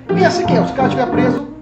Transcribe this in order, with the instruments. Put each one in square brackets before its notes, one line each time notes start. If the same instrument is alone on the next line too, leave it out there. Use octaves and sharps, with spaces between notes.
[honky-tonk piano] A2 F3 A3 G4
F4
F4
C2 C3 F3
G2 D3 G3
F4
F2 C3 G3 D4